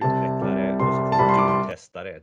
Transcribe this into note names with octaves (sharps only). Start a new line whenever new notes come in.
C2 C3 G3 A5
C2 C3 G3
C2 C3 G3 C6
A5
C2 C3 G3 B5
C6
D6
C6